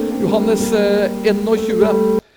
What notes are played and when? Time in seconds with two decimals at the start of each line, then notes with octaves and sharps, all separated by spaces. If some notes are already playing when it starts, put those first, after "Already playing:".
Already playing: A3 A#3 C4 D4
0.11 A3 C4
0.27 G3 A#3
0.44 A3
0.60 G3 A#3
1.57 A3
1.70 A3
1.82 G3
1.94 A3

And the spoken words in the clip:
Johannes 21.